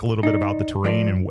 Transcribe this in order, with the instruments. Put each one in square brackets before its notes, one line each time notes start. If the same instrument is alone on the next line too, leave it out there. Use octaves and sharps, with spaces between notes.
[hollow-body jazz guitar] D#4 D5
F3 A#4 D5